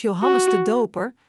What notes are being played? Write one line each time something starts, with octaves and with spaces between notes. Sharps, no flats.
F#4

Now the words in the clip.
Johannes de Doper,